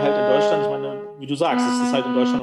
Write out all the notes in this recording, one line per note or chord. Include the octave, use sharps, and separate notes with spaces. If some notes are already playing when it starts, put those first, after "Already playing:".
Already playing: G#3
B3
B3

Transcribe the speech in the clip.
halt in Deutschland, ich meine, wie du sagst, es ist halt in Deutschland